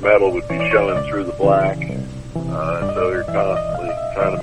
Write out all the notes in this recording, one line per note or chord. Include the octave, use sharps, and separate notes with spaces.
G#2 D5
E3 C#5
D5
C#5
D#5
C#2 D5
C#3 E3
C2
C3 E3
G2 D5
D#5
D5
E3 E5
D#5
D5
D#5
C2 F5
E5
D#5
E5
C3 D#3 F#3 D#5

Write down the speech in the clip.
metal would be showing through the black. Uh, so you're constantly trying to